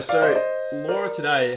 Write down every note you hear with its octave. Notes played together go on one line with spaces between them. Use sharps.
D5 F5
C5 D#5
D5
C5 D#5
A#4 D5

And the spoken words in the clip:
So Laura today